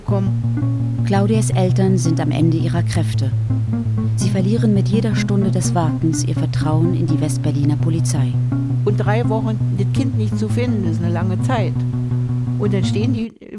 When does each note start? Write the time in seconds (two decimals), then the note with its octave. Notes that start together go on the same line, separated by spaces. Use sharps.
0.08 A#2
0.26 A#2
0.44 A#2
0.57 D4
0.62 A#2 C#4
0.80 A#2
0.98 A#2
1.16 A#2
1.34 B2
1.52 B2
1.69 B2
1.88 B2
2.05 B2 C#4
2.24 B2
2.41 B2
2.60 B2
2.77 A2
2.95 A2
3.14 A2
3.32 A2
3.50 A2 C4
3.68 A2
3.73 A#3
3.85 A2
3.98 A3
4.04 A2
4.21 B2 G#3
4.39 B2
4.58 B2
4.75 B2
4.93 B2 G3
5.12 B2
5.17 G#3
5.29 B2
5.42 A3
5.48 B2
5.64 B2 A#3
5.83 B2
5.89 C4
6.01 B2
6.13 D4
6.18 B2
6.36 B2 C#4
6.54 B2
6.61 C#4
6.72 B2
6.85 C4
6.90 B2
7.09 B2 C#4
7.27 B2
7.45 B2
7.63 B2
7.80 B2
7.98 B2
8.17 B2
8.34 B2
8.52 B2 C#4
8.70 B2
8.89 B2
9.06 B2
9.24 B2 C4
9.42 B2
9.60 B2
9.79 B2
9.96 A2 A#3
10.13 A2
10.31 A2 G#3
10.50 A2
10.67 A2 A#3
10.85 A2
11.03 A2
11.21 A2
11.39 B2
11.57 B2
11.76 B2
11.93 B2
12.11 B2
12.29 B2
12.47 B2
12.66 B2
12.83 A2 A#3
13.01 A2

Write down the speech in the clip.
kommen. Claudias Eltern sind am Ende ihrer Kräfte. Sie verlieren mit jeder Stunde des Wartens ihr Vertrauen in die Westberliner Polizei. Und drei Wochen das Kind nicht zu finden, ist eine lange Zeit. Und dann stehen die